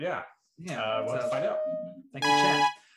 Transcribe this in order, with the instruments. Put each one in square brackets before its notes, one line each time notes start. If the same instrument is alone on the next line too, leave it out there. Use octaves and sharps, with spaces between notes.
[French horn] D#5
[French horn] D3 [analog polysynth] G#5 B5